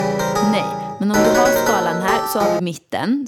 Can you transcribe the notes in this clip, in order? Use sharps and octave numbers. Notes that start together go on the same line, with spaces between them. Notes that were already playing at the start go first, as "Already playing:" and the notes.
Already playing: E2 C#3 E3 G3
A#4 C5
G#4 A#4
D#2 D#3 F#3 A4 B4
A#4 C5
B4 C#5
B4 C#5
A#4 C5
A4 B4
G4 A4
F3 G#3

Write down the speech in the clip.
Nej, men om du har skalan här så har vi mitten,